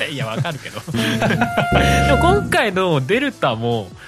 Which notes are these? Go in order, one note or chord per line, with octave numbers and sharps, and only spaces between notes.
A#2 A3
F5
C#2 F#2 D3
A#1 E2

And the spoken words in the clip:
いやわかるけど。でも今回のデルタも、